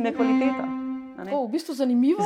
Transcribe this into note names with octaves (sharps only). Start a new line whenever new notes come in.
C4